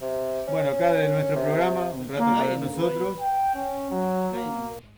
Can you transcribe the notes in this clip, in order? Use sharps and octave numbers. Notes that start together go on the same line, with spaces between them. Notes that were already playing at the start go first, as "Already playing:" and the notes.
C3
C#4
C3
A#2 A#3
B4
G5
C#4
F#3
A#3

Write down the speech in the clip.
Bueno, acá de nuestro programa, un rato Acá para nosotros. Acá en Uruguay.